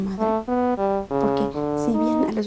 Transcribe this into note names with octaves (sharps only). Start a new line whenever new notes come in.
A3
B3
G3
C#3
D3
D#4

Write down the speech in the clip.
madre? Porque si bien a los